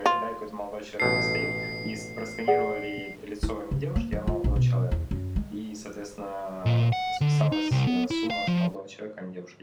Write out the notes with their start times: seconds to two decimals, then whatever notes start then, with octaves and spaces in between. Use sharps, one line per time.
0.06 F4
1.00 A1 B2 A4 C7
2.47 G#4 D5 F#5
3.43 E4
3.71 C#3
3.96 A#3
4.12 F#3
4.27 F4
4.44 A#1
4.56 B2
4.91 E2
5.11 F#2
5.36 G#3
6.66 A#2
6.93 F#5
7.21 D3
7.52 D#4
7.71 C2
7.87 B3
8.11 E4
8.30 F5
8.47 F3